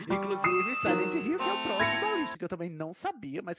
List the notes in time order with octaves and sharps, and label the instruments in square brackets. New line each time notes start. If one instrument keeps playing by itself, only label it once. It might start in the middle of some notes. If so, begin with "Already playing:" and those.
[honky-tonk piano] G3 [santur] C#6 D6
[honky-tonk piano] D#6 C7 [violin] E6
[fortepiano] D#3 F3 F#3
[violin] A3 F7 [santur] C4 G5
[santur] E4 [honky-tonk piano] G#6 A#6 C#7